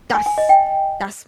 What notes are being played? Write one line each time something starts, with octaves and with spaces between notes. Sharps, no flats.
G#5
G#5
D#5
G5